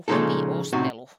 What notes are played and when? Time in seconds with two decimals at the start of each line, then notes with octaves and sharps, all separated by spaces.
0.08 A#2 C#3 F3 G#3 D#4 A4
0.73 A2 C3 C#4 D#4 F#4